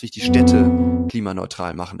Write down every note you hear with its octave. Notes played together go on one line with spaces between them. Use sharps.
F2 B3